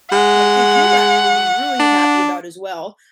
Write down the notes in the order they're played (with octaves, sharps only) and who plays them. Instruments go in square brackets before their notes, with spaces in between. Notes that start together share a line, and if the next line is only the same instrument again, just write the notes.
[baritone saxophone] G#3 [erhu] F#5
[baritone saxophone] D4